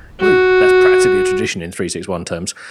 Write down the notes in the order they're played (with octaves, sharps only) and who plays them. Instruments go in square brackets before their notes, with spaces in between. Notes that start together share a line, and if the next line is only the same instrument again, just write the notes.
[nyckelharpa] F#4